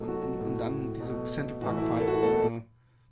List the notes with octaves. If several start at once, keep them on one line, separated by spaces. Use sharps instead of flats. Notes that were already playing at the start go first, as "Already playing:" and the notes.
Already playing: B2 F#3 A3 A4
F#4
A2 A3
B2 A3
A2 E3 A3 F#4
E4
E4
A4
F#4
B2 A3 A4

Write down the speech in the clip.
und, und, und dann diese Central Park 5. Äh,